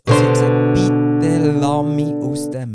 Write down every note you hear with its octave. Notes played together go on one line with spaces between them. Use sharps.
B2 D3 C5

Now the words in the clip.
Und sie hat gesagt, der Lami aus den